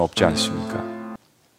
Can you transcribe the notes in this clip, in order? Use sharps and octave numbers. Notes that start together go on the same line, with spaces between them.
A2
C4
A3
F4